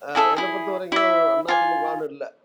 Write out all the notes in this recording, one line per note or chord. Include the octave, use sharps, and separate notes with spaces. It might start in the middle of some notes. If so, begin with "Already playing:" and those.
E4 G#4 A4 E5
E4 G#4
E4 E5
F4 G#5